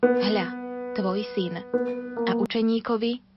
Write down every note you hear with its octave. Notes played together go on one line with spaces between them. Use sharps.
B3
B3
A#3